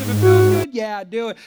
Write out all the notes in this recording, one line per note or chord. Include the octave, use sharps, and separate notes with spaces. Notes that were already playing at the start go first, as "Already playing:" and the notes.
Already playing: G#2
F#4